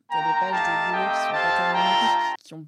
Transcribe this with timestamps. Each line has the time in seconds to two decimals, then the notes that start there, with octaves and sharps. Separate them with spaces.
0.11 A#3 F4 G5 A#5
0.52 A3 D#4 G4 F5 A5
0.92 A3 C4 G4 D#5 G5
1.33 C4 G4 F5 A5
1.73 A3 D4 F4 G5 A#5